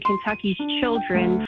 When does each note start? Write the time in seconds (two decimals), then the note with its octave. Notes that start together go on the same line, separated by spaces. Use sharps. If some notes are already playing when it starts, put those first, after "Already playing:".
0.05 C6
0.28 D#7
0.59 D4
0.95 G5
1.14 D2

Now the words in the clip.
Kentucky's children